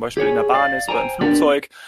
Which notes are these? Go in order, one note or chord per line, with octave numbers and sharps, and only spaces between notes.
G4 G#4 C#5 G#5
D5 F5
C5 G5 G#5 A#5
B3 C4 D4 G4 A#4 D5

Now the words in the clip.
Beispiel in der Bahn ist oder im Flugzeug.